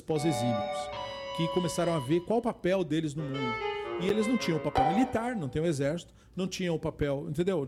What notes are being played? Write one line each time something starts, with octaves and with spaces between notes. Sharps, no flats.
G#3 D5 F#5
G#2 C#5 B5
C3
A4
G#4
A#2
A2
C5
C#3
B4 G5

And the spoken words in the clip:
pós-exílicos, que começaram a ver qual o papel deles no mundo e eles não tinham o papel militar, não tem o exército, não tinham o papel, entendeu?